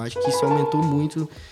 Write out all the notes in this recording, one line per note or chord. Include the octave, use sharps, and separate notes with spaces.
B4
G#5
B5
A#4
A5